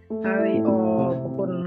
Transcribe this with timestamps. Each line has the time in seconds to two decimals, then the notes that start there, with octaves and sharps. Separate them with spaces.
0.10 A3
0.24 A3
0.38 E4
0.54 A2
0.68 A2
0.84 E4
0.98 C3
1.12 C3
1.27 C3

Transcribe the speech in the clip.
ហើយអរប្រគុណ